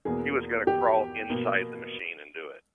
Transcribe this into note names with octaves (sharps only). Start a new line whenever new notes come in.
E2 B2 A#3 G#4
G4
B2 A#3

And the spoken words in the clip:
He was going to crawl inside the machine and do it.